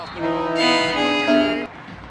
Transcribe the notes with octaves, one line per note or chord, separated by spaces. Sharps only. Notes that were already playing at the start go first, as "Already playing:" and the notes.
E3 D#4 E4
B3 F5
D4 G#4
F2 B3 D4 G4 E5 F6